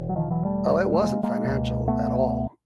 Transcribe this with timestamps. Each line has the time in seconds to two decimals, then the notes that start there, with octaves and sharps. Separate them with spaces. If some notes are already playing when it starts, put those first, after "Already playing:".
Already playing: E1 E2
0.09 F#3
0.16 D#3 F3
0.30 E3 F#3
0.45 G3 A3
0.94 A3
1.02 G#3 A#3
1.23 G#3 A#3
1.45 C#2 B2
1.88 A3 B3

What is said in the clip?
Oh, it wasn't financial at all.